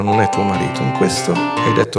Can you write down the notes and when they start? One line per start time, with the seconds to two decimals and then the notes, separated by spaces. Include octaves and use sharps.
0.07 G5
0.12 G3 A5
0.33 C4
0.54 C3
0.74 C4
0.95 F4
1.16 C3
1.35 D4 A#5
1.57 A#2 C6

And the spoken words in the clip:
non è tuo marito. In questo hai detto